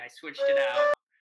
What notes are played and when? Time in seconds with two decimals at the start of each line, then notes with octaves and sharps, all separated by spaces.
0.39 C#5
0.75 D5